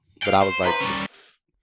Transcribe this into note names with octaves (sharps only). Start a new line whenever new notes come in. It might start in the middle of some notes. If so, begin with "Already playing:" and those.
F5 G5
C5
B4 C5 A#5 C6
G3 C#4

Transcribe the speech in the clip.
but I was like the f-